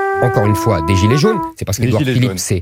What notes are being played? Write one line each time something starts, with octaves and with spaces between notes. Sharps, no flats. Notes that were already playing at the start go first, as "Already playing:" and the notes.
Already playing: G4
E4
F#4
F#4
E4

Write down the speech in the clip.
Encore une fois, des gilets jaunes, c'est parce qu'Edouard Philippe